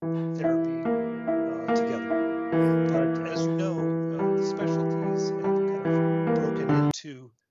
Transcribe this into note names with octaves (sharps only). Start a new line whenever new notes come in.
E3
E4
A#3
E4
A#3
E4
E3
E4
E3
E3
G3
E3
G3
G3
E3
A#3
D3